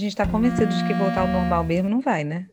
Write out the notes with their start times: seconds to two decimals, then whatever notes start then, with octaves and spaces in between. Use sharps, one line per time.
0.24 F3
0.40 A#3
1.18 D#2